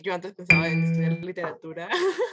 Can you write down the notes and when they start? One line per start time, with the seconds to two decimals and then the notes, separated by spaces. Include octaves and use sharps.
0.50 E3 D7